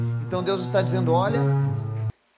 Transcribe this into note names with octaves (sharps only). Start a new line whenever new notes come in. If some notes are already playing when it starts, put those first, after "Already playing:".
Already playing: A#2
B2
C#3
A2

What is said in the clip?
Então Deus está dizendo: olha,